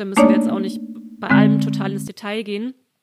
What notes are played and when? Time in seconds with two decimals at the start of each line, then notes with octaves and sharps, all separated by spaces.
0.17 A3 A#3 D4 D#4 C#5 D5
1.30 D3 G#3 C4